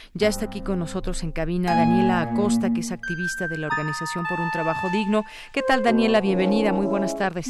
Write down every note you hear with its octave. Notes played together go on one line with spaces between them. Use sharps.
G2 C4
A#2 G#5
G6
A#5 D#6 A6
A5
C5
B2
D#3 F3 C#4
G#3 C#4 E4